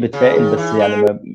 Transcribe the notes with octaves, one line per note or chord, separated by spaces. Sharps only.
C#3
D#3
E3
G#3